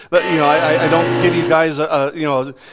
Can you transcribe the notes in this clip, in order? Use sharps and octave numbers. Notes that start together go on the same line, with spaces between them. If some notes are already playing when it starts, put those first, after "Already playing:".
C4 D4 A4 D#5
B2 D3 C#4
G2 C3 F4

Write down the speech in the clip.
You know, I, I don't give you guys a, a you know